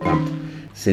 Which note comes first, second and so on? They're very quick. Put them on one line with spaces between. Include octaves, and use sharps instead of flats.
E3 D#4 D#3 C#4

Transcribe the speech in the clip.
Campo. Se